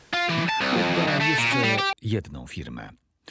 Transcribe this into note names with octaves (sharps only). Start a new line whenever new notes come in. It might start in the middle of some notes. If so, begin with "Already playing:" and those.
F4
E3
A5
C2
F2
F2
B1
A3
A#2
C#4
G3
G4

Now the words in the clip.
i chyba jeszcze jedną firmę.